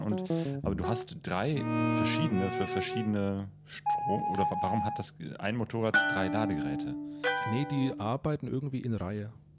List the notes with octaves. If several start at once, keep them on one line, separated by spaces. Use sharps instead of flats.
F#3
E3
C#3
D#2
F#4
A#2 D#4
F#4
G#5
D4 E5 G5 A5 F#6
B4 G5 G6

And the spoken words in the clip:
Und aber du hast drei verschiedene für verschiedene Strom oder warum hat das ein Motorrad drei Ladegeräte? Nee, die arbeiten irgendwie in Reihe.